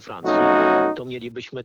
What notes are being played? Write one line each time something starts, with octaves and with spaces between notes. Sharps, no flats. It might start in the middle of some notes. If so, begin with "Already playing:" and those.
B1 F2 A3 C#4 D#4 F#4